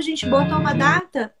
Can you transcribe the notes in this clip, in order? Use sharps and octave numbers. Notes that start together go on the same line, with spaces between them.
F2 G#3
D3 F3
A2
E3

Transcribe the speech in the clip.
gente botou uma data